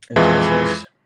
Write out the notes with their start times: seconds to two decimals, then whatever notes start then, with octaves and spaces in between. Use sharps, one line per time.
0.16 F2 E3 G#3 E4 F4